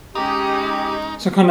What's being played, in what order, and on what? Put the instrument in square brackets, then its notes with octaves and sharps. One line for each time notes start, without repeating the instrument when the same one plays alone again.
[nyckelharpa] G#3 C#4 [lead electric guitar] D#4 [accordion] G4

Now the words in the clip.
Så kan